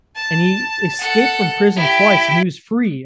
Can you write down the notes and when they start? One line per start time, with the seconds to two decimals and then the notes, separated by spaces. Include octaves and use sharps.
0.15 A5
1.00 A4 F#5
1.76 E4 G4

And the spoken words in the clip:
and he escaped from prison twice and he was free.